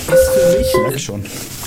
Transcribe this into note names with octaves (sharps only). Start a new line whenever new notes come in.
C5
F#4